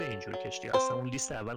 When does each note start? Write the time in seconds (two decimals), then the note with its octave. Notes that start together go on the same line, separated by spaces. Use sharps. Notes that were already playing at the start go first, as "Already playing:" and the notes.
Already playing: F#3 A4
0.34 F#3
0.73 C4 C5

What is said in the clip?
اینجور کشتی هستن. اون لیست اول